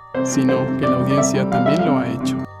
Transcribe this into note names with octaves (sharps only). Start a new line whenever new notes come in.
C3 C5
C4
C3 C5
C3
C3 D5
G3
D5
C3 E5
G3
G3 F5
G3 E5
F5
C3
C3
C3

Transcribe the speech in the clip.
sino que la audiencia también lo ha hecho,